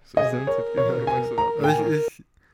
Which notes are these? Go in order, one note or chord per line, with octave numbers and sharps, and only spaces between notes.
G#4 D#5
A#4 C#5
C#5
G#5
A#5
G5
A#4 G#5